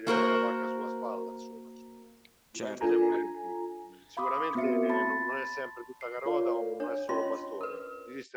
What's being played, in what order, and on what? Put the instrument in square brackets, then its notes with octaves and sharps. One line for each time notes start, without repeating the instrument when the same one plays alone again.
[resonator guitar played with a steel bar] A#3 F#4 A#4 C5
[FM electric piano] D4 F4 A4 G#5 A#5
[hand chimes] F5 B5 C6 D6 D#6
B3 C4 F#4 E5 C#7
A5 B5 C6 A6
C7
F4 A#4 C#5 D5 F5
[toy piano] D4 C#5
C#4 E4 F4 C#5 D#5 C6
A#4 B4